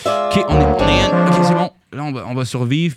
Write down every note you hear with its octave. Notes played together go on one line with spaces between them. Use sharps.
G#3 F4 D5 E5
D2 F#3 A#3
G1 G#3 C4 D4 C#5
F3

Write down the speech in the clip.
OK, on est, on est in. OK, c'est bon. Là, on va, on va survivre.